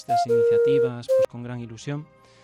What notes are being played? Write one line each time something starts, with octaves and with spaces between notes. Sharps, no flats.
F5
A#4
C5